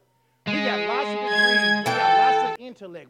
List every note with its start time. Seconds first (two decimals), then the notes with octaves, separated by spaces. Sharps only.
0.48 G#3
1.32 G#6
1.86 E3 A4 G5